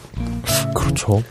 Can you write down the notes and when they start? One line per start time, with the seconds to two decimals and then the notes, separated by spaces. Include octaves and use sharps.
0.17 A#1 A#3
0.49 A2 C#3 E5
0.79 E1 C#3 E3